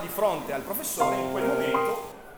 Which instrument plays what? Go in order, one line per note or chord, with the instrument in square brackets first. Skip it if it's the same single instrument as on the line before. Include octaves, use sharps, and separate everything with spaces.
[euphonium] C3 [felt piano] F5 C6
[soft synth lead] A#4
[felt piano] G5 C6 D#6